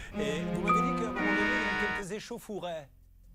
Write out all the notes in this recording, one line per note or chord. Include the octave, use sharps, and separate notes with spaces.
F3 G#3
B3 D#6 D7
G3 G#3 B3 D#4 F#4 A#4 G#6